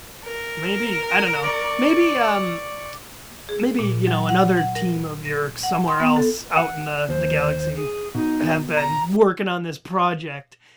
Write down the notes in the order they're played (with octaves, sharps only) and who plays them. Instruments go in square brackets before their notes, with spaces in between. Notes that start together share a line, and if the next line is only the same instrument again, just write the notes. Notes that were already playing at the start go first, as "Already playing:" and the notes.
[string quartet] A#4
[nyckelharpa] D5 C#6
[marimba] G#4
A#2
F#3
F#5
F#5
A#4
A#6
F#5
C6
B3
A4
[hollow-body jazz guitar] F#5
[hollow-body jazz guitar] D#2 [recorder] C5
[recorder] G#4
[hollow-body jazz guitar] B2 [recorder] D#4
[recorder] A#5